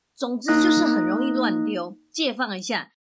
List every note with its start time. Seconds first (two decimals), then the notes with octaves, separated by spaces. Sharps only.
0.48 A#3 D#4 D#5 D#6 F#6 A#6